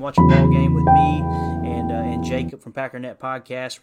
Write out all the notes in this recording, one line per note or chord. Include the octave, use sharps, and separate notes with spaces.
E2 C#3 F#3 B5
G5